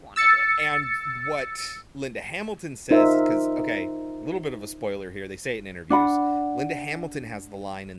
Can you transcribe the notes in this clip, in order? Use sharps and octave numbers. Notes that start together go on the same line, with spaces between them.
E6 A6 C#7
D#4 F4 A#4 C5 E5
D4 F#5 B5